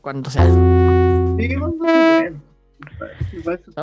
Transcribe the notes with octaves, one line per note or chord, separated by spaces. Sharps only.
F2 F#4
E4